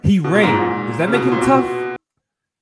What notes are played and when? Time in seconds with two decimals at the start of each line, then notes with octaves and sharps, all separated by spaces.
0.24 B2
0.35 A#2
0.43 G#2
0.54 A#2
1.07 C#3
1.13 B2
1.32 A#2
1.41 B2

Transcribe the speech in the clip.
He ran. Does that make him tough?